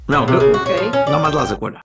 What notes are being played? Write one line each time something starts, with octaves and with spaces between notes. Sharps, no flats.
A2
C3
C#3
F#4
C#5
F3
C#4
D5
G5
G5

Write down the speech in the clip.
No, creo, ok. nada más la secuela.